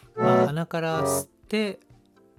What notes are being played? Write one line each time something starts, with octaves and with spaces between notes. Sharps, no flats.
B2 F#3 A3 A4
F#2 C#3 F#3 G4